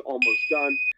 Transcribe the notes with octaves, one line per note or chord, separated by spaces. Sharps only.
D#7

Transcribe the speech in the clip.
almost done,